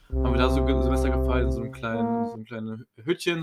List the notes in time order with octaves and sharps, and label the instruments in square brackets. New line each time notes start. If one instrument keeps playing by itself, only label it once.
[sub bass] C2 [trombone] C3
[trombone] A#3